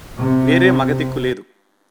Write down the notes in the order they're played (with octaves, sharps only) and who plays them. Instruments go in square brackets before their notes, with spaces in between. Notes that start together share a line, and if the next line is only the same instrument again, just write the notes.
[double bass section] C3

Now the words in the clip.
వేరే మగదిక్కు లేదు.